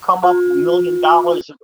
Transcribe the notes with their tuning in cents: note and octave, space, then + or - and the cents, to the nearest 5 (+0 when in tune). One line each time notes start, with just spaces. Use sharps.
F4 +35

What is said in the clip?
come up with a million dollars.